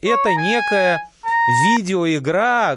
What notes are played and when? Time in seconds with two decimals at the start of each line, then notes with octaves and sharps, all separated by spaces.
0.08 C#5
0.26 A#5
0.37 G#5
1.25 A#5